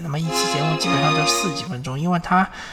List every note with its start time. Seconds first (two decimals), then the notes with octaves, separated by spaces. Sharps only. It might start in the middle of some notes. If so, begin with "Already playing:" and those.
0.25 C4 F4 G#4 E6
0.83 A#3 C#4 F4 D#6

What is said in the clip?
那么一期节目基本上就是四几分钟，因为它